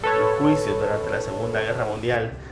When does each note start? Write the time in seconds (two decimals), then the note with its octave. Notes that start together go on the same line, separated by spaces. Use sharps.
0.04 A4 B4 C#5